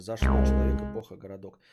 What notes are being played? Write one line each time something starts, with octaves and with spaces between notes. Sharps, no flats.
C2 G#3